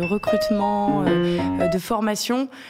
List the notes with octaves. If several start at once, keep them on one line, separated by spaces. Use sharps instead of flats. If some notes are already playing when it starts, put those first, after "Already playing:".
E7
D#5
A#5
D3
F3
F#2
E5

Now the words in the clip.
recrutement, euh, de formation,